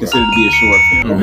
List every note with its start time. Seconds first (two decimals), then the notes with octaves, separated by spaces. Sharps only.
0.12 A#5 F6 F7
0.32 D#7
0.53 C#7
0.72 C#7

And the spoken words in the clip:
considered to be a short film, Okay.